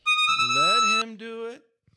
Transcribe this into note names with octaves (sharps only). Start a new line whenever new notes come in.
D#6
D#6
E6
E6
E6